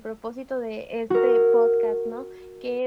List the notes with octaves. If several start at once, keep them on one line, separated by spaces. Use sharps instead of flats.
F#4 A#4